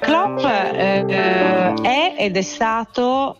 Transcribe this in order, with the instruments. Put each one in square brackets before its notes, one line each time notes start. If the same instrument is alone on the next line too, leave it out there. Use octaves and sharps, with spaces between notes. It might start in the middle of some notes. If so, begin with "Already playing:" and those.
[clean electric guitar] A3 [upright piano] D5
[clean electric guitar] C3
[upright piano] C5
[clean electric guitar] A3
[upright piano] G4
[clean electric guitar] C2 [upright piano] A4
[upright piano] G4
[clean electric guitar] C2
[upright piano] A4
G4
[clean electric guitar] A3
[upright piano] F4
[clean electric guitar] A2 [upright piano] D4
[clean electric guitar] A2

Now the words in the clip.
Klopp eh, è ed è stato,